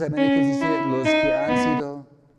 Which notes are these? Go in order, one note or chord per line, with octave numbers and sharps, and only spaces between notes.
C#4
E4
D#4
B3